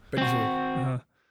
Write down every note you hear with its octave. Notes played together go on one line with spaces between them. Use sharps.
C4 F#4